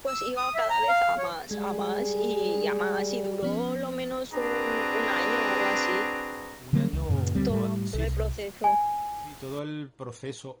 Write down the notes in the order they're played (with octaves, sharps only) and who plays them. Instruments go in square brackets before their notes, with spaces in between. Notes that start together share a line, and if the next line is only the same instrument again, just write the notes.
[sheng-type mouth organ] E6
D#6
E5
A#5
F5
C#5
[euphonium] G3 [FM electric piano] G#3 [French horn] G#4
[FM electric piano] F3 B3 C#4
[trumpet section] C4 D4 F#4 G#4 B4 A#5
[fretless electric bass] D3 F#3 G3 A#3
C#2
F#2 A#2 C#3
D2 G3 C4
A2 G3
C2
[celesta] G#5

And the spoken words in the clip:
pues iba cada vez a más, a más y a más y duró lo menos un, un año o así, Un año o- todo, sí, todo el proceso. sí, todo el proceso.